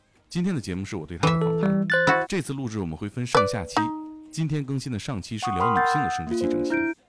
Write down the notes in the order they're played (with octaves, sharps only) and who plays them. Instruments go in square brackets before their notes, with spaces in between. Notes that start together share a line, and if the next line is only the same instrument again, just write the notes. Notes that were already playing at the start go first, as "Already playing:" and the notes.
[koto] E3 E5
[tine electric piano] A4
G3
C5 F#6 A6
[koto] E4 F#4
[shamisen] B4 D5
D#4
[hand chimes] F#5 C#6 D#6
A#4 G5 B5 C6 D#6 F6
F#5 D#6 E6 F#6 G6 A6
A#3 F4
D4 C5
E4 G6 D7